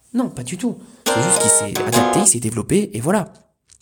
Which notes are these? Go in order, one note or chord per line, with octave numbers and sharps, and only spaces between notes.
C4 D4 F4 A#4 C5
G#3 A#4
G#2 F#3
F#2 D3 B3 F4 C5 G#5